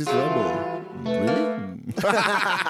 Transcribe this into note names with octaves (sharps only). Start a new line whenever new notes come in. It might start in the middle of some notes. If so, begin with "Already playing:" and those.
F#3 G3 A3 F4 G#4
E3
A3 B4
A#3